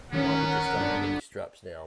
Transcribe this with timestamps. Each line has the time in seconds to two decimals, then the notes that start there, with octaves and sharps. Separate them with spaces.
0.13 D#3 B3 C#4 A#4 F#5
0.76 G1 D3